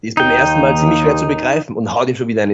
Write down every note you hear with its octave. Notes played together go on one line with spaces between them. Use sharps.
D#2 D#4 G5